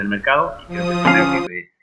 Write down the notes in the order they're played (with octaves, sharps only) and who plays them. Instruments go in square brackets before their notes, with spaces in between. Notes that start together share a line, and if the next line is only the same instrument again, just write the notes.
[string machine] F3 D#6
[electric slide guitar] D3 C#4 F5